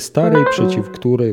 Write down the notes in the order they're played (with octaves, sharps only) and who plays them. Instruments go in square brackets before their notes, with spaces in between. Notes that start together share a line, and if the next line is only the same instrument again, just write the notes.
[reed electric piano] A3
B4
C5
F#3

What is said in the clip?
starej, przeciw której